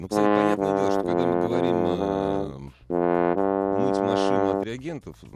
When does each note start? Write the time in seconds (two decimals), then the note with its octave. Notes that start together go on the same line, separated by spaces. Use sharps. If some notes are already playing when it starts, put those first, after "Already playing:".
0.11 G#2
0.57 G2
1.04 F2
1.50 F2
1.97 G2
2.90 F2
3.36 G2